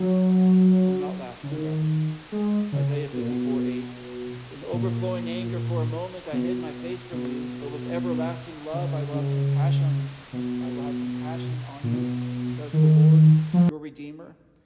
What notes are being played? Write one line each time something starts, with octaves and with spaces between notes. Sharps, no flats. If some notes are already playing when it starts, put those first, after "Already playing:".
Already playing: F#3
C#3
D#3
G#3
C#3
B2
A#2
B2
A#2
B2
B2
C#3
C#3
B2
A#2
B2
D#3
F3